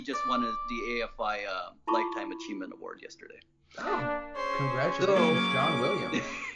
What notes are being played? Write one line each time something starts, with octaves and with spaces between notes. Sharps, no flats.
D5
E4 F4 A5 B5 C#6 D6
A#3 D4
C#4 G#4 C5 C#5
F#3 A#3 D6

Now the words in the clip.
just won the AFI uh, Lifetime Achievement Award yesterday. oh, congratulations, So- John Williams.